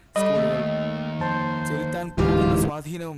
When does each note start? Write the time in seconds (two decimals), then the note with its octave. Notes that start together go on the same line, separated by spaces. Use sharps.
0.16 G3 A4 D#5 B5
0.35 D#2 A3
1.19 F2 C5 A5
2.18 D1 G#2 E3 F4 G4 F5